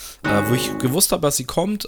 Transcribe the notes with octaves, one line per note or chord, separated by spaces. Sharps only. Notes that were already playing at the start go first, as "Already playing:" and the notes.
G#1 D2 A#2 G3 C#4 D#4 F#4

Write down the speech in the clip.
äh, wo ich gewusst habe, dass sie kommt.